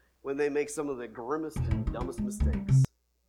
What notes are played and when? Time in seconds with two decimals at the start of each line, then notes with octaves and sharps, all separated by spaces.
1.56 E1
1.71 A2
1.87 D#3
2.01 F4
2.18 G#3
2.40 D2
2.53 G3
2.69 C3